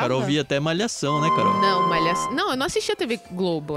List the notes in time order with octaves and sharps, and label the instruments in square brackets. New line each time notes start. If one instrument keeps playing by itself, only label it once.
[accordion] D#2 C6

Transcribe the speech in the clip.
Carol via até Malhação, né, Carol? Não, malhação. Não, eu não assistia TV Globo.